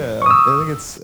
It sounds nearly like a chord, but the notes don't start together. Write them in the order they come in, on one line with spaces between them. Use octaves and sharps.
C#6 D#6 E6